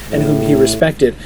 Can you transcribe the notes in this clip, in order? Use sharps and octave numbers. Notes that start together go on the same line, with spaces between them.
A2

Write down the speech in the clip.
and whom he respected,